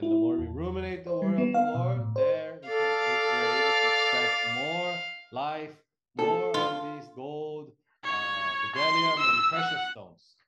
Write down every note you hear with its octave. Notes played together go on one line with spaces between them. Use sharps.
E4
E2
C5
G3
B3
F5
B2
A2
C5
A4 D5 F5
A4
F4
C#5
C6
E6
F#5